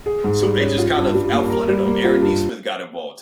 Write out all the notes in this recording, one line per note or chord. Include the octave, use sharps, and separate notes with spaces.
G#4
G#2
G3
C#4
F4
G2
G3
A#3
A#4
G3
A#3
F4
G2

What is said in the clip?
So they just kind of outflooded them. Aaron Nesmith got involved.